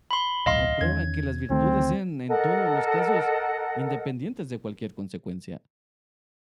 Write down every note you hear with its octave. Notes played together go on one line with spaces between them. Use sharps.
B5 C6
D1 B1 D#5 F5 C6
E2 D#3 C#4 G#6
D2 D#3 A3 C4
A4 A#4 D#5 F#5